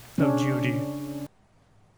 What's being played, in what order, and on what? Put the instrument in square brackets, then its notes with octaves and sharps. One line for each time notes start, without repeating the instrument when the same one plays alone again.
[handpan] C#3 C#4 D4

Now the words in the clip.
No, G O D.